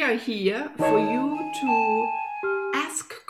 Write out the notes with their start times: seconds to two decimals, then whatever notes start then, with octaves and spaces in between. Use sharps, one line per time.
0.79 D#3 D#4 C#5 A5
1.32 G#5
1.67 G5 A5 E7
2.43 G4 F6